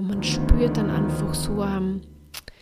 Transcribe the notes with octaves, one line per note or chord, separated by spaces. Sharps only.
D2 D#3 F3 B3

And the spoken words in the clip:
man spürt dann einfach so ähm,